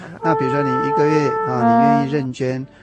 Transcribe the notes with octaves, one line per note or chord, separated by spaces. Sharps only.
A4
A#3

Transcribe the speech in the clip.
那比如说你一个月啊，你愿意认捐